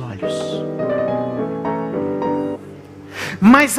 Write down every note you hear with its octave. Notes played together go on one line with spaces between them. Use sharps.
D#3 G3 B3 D#5
D#3 G3 B3
B2 G3 C4 D#5
D5
D#5
B2 G3 C4 G#5
E3 A3 C#4
E3 A3 C#4 A#5
D3 G3 B3
D3 G3 B3 A#5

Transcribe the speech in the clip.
olhos. Mas